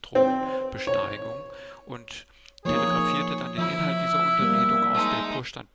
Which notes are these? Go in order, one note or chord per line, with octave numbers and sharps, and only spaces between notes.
C4
C#5
F3 A#3 D#4 G#4 C#5
F3 E4 E5
G3 A#3
G#3 D#4